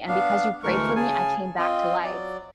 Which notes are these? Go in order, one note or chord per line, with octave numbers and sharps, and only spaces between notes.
B3 D4 F5
D2 E3 G#3 A3 A#4 C#6
C#3 G#4 G#5 A5
C4 F4 D#5
F#3 D5